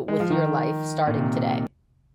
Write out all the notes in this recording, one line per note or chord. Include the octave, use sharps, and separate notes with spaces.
G#3
F3
D#3
A#2
C3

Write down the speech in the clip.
with your life starting today.